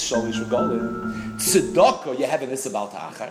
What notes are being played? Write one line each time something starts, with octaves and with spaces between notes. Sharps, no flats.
A2 G6
F6
F#3 A3 E6
F6
A2 F6
F#3 A3